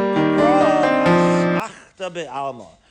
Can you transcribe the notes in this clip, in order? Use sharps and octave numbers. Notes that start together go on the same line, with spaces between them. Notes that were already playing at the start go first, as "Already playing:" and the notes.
Already playing: G3 A#3
D#3
D4
D#4
C4
F3